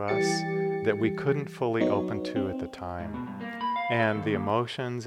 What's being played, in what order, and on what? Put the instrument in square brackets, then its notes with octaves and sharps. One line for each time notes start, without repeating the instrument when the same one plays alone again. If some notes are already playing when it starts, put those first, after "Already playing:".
[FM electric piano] E3 G3 G4 A6 C#7
F#3 B3 D#4 C#5
C4
[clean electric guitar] G#2
B2
G2
A#3
B5
F5
A4
D#2
A#3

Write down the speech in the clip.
us that we couldn't fully open to at the time. And the emotions